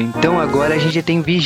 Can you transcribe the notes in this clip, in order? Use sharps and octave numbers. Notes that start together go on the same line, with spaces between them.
A#2 F#3 A#3 D4 D#4 F4
F#4
G#4
A#4
B4